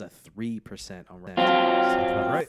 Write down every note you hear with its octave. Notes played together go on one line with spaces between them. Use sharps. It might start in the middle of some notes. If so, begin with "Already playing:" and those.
F#3 C4 F4